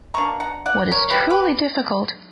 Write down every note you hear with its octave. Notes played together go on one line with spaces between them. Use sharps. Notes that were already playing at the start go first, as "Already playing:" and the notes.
B2 A#3 D4 A#5 C#6
F#5 A#5
D5 F#5
A#4 C#5
G4 B4
G4 B4